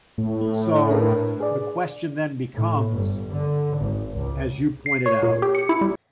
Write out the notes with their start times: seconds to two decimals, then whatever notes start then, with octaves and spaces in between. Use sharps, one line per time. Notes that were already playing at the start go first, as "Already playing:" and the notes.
0.18 A2
0.41 A3
0.90 D4 A#4 B4
1.40 G#4 D5
2.52 A2
2.92 G1
3.30 D3
3.77 G#1
4.15 C#2
4.86 C7
5.06 C#5
5.23 A#2
5.42 G4
5.55 C#7
5.69 E4
5.81 G3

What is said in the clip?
so the question then becomes as you pointed out,